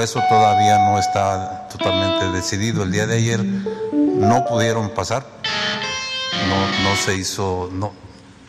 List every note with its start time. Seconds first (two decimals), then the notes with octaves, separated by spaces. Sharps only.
0.18 F#5
1.81 E4
2.73 E3
2.87 F#3
3.06 A#2
3.32 G3
3.66 A4
3.93 D4
4.08 F#4
4.23 F5
4.46 D5
5.46 G#3 A4
5.83 C5
6.33 G2 F3
6.72 E4 F#4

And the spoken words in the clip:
eso todavía no está totalmente decidido. El día de ayer no pudieron pasar, no, no se hizo, no,